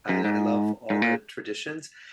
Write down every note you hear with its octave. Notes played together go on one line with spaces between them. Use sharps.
F#2
G#2
G#2
A#2